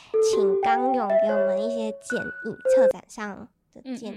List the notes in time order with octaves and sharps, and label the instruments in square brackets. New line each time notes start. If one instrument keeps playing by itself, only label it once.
[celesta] A4
G4
G5
E5
C#5
F#6
C5